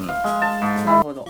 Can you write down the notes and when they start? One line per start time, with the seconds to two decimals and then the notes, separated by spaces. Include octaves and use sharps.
0.09 F5
0.24 G#3
0.42 A5
0.62 G#2
0.87 E4